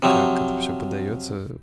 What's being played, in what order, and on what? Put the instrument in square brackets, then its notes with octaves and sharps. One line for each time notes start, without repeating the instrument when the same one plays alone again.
[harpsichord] C3 F3 F#3